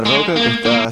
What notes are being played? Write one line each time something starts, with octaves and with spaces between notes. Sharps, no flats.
G#3
A#3
A#3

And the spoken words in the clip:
roca que está